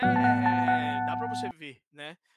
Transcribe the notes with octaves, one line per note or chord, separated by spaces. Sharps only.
A2 F#3 B3 F#5
A5
F#5
A5
F#5